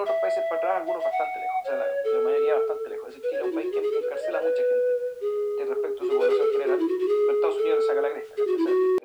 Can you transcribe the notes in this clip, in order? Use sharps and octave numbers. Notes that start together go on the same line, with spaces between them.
E5
E5
E5
F#5
C#5
A4
B4
C#5
F#4
E4
F#4
G#4
G#4
A4
B4
C#5
D#5
C#5
B4
G#4
F#4
G#4
B4
G#4
A4
G#4
F#4
E4
F#4
F#4
G#4
A4
G#4
F#4
E4
F#4